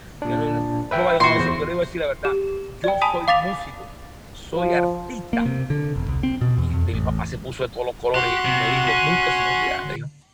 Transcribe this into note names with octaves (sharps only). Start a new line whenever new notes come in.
A#2 D4
B4 E5 G5
A#2 E4 F#4 C6
E2 C5
G4
D5 G5
G#5 A5 B5 D#6 B6
F5 D6 A6 B6 F7
F3
A#3
C3
D3
E1
C2
C4
B2
E2
F2
A1
F#4 G4 C6 F#6
C3
C#4